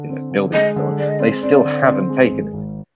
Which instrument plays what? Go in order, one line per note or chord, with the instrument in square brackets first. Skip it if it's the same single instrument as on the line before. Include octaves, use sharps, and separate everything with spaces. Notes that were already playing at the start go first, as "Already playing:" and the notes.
Already playing: [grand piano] D3
C4
D3
[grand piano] G#3 [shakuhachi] D#5
[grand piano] D3
[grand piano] G#3 [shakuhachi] D5
[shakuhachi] D#5
[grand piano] C4 [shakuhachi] D5
[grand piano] C4 [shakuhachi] D5
[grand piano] D3
C4
G#3
G#1
G#1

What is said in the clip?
you know, buildings and so on, they still haven't taken it.